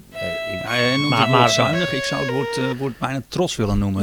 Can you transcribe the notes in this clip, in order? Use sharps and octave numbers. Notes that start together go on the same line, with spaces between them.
E5
C#6
E5
C#5
A#4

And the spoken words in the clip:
ik, ja, je noemt maar, het woord maar, zuinig. Ik zou het woord, uh, woord bijna trots willen noemen.